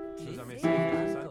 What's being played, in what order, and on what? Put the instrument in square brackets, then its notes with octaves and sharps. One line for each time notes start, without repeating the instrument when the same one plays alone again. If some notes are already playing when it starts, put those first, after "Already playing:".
Already playing: [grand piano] E4 G4
[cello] E3 [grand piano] E4 G4
[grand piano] E4 G4